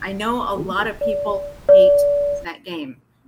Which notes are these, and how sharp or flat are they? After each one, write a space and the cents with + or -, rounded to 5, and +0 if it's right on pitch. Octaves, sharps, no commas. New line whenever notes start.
D5 -25
D5 -30